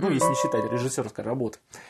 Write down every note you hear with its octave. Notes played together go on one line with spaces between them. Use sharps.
C5 D5 B5 C#6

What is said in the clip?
ну, если не считать режиссерской работы.